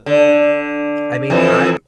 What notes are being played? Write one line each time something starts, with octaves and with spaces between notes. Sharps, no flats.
D3
F2 E3